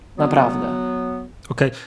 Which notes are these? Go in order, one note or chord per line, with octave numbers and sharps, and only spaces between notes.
F#3 B3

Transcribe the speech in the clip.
Naprawdę. Okej, okay.